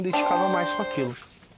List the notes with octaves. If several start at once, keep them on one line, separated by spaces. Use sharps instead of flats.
D4 G4 C5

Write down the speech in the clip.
identificava mais com aquilo.